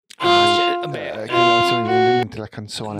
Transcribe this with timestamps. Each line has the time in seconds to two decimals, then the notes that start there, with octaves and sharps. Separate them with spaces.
0.22 F4
1.32 F4
1.87 F#4